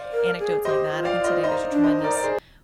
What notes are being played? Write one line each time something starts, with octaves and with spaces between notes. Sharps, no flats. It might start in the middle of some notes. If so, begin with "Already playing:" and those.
Already playing: C5 D5 F5
A#4
G#4
G4 C5 D#5
F4
D5 F5
F4
C5 D#5
D#4 C5 D#5
D4
C5 D#5
D#4
A#4 D5
D5
G#4 C5